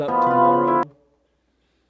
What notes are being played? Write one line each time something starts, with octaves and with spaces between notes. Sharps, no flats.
B2 F3 B3
F4 B4
F3
E4